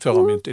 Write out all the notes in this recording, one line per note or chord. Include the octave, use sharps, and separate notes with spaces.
F#4
G#4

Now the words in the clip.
før han begynte